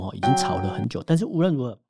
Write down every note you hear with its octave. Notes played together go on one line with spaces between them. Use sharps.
F#3 G5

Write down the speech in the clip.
哦，已经吵了很久，但是无论如何。